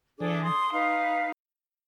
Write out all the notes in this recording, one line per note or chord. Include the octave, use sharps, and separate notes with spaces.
D4 G#4 A4 D6
C6 D#6
D#4 B4 F5